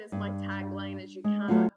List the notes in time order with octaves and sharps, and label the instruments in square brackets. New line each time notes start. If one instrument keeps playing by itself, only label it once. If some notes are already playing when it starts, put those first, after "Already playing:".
[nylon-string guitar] G2
G#3
F#3 A3 B3 F4 F#4